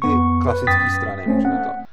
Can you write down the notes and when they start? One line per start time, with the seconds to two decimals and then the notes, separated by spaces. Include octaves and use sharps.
0.02 F2 B3 C#6
0.48 B4
0.67 F#2 G5 D#6 A6 B6
1.26 A3 C4 C#4
1.45 F#5